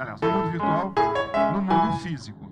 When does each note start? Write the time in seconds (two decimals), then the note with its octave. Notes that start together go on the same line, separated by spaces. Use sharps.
0.22 A2 A4
0.59 G#3 C#4
0.96 A2 G#4
1.15 C#5
1.34 G#3 E5
1.37 C#4
1.70 E3 G#5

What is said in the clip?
aliás, no mundo virtual, no mundo físico.